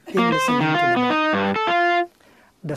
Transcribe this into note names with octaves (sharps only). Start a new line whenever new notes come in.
A#3
C5
B3
D#3
F4
B3
D#4
G2
A4
F4